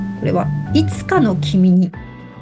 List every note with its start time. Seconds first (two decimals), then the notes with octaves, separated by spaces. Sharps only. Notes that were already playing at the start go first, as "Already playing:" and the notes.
Already playing: G3
0.24 D3
0.70 G2
1.17 D3